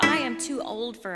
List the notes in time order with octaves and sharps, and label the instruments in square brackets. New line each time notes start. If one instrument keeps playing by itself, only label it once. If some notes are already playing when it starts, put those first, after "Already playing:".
[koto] E4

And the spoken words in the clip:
I am too old for